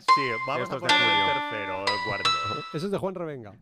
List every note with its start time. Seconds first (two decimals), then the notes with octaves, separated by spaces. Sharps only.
0.08 C6
0.89 D4
1.87 B5
2.25 E6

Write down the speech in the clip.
Sí, vamos a de poner del tercero o del cuarto. Ese es de Juan Revenga.